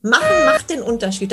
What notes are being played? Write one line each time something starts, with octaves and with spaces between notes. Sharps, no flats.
D#5